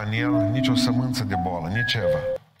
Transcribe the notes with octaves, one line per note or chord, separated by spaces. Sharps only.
D4
E5
C4
B3
F#5
G#6
C5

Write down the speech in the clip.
în el nicio sămânță de boală, nici Eva.